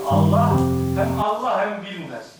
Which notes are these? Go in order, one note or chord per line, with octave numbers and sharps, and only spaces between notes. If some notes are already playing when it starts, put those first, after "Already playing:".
Already playing: G4
G2 D#3 G3
F2 C3 F3 C4 G4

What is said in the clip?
Allah hem Allah hem bilmez.